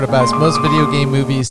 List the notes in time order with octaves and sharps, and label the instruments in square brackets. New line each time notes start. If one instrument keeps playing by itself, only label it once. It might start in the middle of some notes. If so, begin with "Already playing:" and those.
Already playing: [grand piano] G#3
A#2
C6
G#3
D6
A#2 D#6
D6
A#2 C6
F1 D6
F1
F1